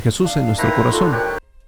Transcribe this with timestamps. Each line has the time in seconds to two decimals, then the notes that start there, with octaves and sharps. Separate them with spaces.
0.25 D4 F5
0.58 D#3 A3 E4 B4 C5 A#5
0.91 D4 F4 F#4 A4
1.12 D#3 G4 C#5 F#6